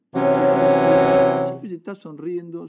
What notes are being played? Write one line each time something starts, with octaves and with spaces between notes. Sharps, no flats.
C3 E3 F#3 C#4